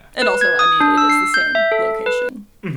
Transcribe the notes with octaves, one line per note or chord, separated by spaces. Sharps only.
B4
G#6
D#6
D4
E6
C7
G6
E5
A4
B4